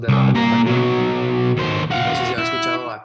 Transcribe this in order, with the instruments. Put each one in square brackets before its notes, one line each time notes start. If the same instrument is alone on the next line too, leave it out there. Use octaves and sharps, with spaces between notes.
[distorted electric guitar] C2
A#2 A#5
B1 F#3
D#2 C5
F#4 F5
E4